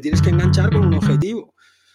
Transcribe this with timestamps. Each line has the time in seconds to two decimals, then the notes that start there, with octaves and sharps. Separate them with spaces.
0.13 F#2 F#3
0.17 D3
0.23 E3
0.32 D3
0.43 F#2 D3
0.71 D3 E3
0.75 F#2
0.82 D3
0.91 E3
1.02 D3 G#3